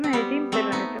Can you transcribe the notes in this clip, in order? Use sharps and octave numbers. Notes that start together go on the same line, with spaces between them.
C4
G3 B3
A3 C4
B3 D#4